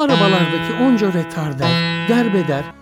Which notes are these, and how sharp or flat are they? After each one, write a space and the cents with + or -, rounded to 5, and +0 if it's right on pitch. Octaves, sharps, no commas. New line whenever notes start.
E3 +10
E3 +25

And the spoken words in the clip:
arabalardaki onca retarder, derbeder,